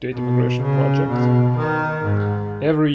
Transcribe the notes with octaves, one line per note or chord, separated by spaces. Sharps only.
B2
C#3
B2
D#3
G#2